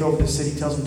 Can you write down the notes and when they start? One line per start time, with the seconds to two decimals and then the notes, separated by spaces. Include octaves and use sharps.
0.20 D#2 D3